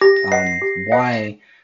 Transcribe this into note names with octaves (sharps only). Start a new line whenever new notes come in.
G4 A#6
A#6
B4 D#5 F#5 C7
C7
G4
B4 D#5 F#5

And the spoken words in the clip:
um, why